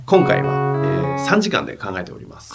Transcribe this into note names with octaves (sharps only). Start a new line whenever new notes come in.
C#3 F#4
F#4
E4
C#4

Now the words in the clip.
今回は、えー3時間で考えております。